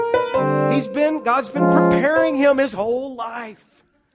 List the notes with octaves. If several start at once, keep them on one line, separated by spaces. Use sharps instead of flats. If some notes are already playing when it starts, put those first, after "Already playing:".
Already playing: A#4
B4
D3 G3 C4 C5
F3 G#3 C#4 F4
C5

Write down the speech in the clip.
He's been, God's been preparing him his whole life.